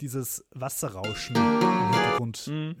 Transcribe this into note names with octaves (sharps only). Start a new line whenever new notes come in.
F5
A#3 D4 G4
F#3
G#4 B4 D5 F5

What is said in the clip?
dieses Wasserrauschen im Hintergrund mhm.